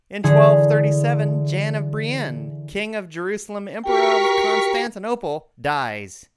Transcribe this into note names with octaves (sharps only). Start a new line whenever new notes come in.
D3 E3 G#4
F#4 G4 A#4 G5 C#6 B6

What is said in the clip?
In 1237, Jan of Brienne, king of Jerusalem, emperor of Constantinople, dies.